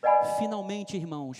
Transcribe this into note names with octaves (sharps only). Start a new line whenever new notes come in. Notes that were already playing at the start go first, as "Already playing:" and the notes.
B4 D5 D#5 F#5 G#5 B5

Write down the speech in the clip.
Finalmente, irmãos,